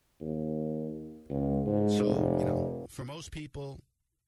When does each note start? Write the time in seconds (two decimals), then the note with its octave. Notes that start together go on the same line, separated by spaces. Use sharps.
0.21 D#2
1.30 C#2
1.66 G#2
2.06 F1